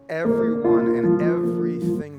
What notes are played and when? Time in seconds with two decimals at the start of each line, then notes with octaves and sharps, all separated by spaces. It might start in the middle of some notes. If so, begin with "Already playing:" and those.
0.25 A#3
0.64 F4
1.03 F3
1.43 A#3
1.82 F3